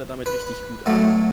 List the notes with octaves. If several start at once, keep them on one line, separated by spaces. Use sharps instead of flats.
B4
A2 F#3 A3